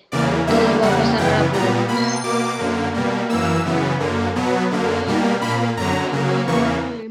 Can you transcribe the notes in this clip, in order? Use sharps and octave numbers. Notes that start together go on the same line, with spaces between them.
E2 C#3 E3 A#3 D5
E2 D3 G3 A#3 E5
E2 C#3 G3 A#3 F#5
F#2 C#3 E3 B3 G5
A#2 G3 B3 A#5
B2 A#3 B5
B2 A#3 D6
F#2 D3 A#3
B2 G3 A#3
F#2 E3 A#3 E6
F#2 C#3 E3 B3
F#2 D3 A#3
B2 F#3 B3
F#2 D3 A#3
B2 G3 A#3
A#2 A#3 B5
F#2 D3 F#3 A#5
C#3 F#3 A#3
E2 C#3 E3 A#3 C#6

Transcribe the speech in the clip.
todo va a pasar rápido. Feliz Día del Niño a todos los niños del